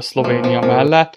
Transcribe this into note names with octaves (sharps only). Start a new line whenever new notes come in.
A3
A#2 F3 A#3
F3
A#2 F3 A#3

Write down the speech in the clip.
Szlovénia mellett.